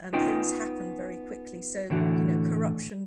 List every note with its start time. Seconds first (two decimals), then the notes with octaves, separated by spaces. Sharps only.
0.13 B3 C#4 D#4 F4 G5
1.90 A2 D3 E3 F#4